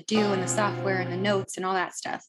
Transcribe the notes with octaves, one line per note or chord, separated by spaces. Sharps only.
B2 F#3 G#3 B3 C4 D4 F4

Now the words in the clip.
do and the software and the notes and all that stuff.